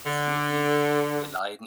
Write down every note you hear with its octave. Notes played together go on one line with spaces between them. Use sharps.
D3